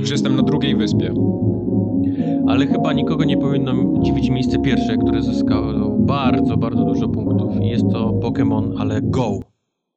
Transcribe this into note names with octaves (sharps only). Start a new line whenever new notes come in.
D#3 G#3
D#2
D#3 G#3
A#1
G#2 F#3
A#1
G#2 F#3
F#2
E3 A#3 C#4
F#2
E3 A#3 C#4
D#2
D#3 F#3 C#4
D#2
D#3 F#3 C#4
C#2
B2 A#3
C#2
B2 A#3
C#2
B2 G#3 C#4
C#2
B2 G#3 C#4
E1
D#2 C#3 E3 A#3
E1
D#2 C#3 E3 A#3
G#1
G#2 F#3
G#1
G#2 F#3
G#1
C#3
F#2
G#1
F#2 C#3
E1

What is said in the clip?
Już jestem na drugiej wyspie. Ale chyba nikogo nie powinno dziwić miejsce pierwsze, które zyskało bardzo, bardzo dużo punktów i jest to Pokémon, ale Go.